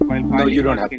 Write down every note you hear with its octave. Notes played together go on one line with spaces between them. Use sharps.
D4
C2 C3 A3 C4
D4
A3 C4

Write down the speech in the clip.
while filing? No, you don't have to.